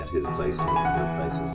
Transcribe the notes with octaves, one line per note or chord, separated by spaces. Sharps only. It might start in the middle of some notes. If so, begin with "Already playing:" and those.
Already playing: C#6
E2 B2
E2 E3 C#6
B5
G#5
F#5
E2 E3
C#3 E3